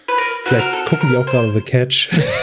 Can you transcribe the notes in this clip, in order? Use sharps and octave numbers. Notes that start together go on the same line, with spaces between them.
B4
A#4
C4 D#4 F#4 B4
A#4
A4
A#4
A#4
C5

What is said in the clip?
Vielleicht gucken die auch gerade The Catch.